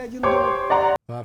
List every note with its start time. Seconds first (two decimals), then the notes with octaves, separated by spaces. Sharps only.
0.23 G4 C5 C#5 C6 D6
0.70 D5 F#5 A#5 C6